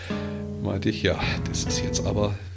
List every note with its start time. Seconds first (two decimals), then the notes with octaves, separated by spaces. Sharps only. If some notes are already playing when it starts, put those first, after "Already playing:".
0.10 G2 D3 G#3
1.22 A#1 E2 C#3
1.66 B3 A4 B4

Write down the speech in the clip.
Meinte ich, ja, das ist jetzt aber